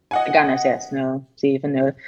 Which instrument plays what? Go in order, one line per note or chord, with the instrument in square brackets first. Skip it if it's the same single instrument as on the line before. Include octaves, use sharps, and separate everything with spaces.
[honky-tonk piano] D#5 F#5 G#5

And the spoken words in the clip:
Ghana 6-0, 7-0.